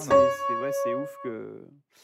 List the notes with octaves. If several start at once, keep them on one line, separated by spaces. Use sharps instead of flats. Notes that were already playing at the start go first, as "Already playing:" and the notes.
C#5